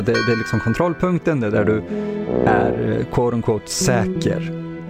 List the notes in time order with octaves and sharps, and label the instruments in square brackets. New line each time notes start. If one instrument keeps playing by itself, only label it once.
[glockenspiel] C#6 F#6 G6 A#6 D7
[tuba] F2
G#3
B1
[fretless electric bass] F#3
E3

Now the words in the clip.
Det, det är liksom kontrollpunkten, det är där du är quote unquote säker.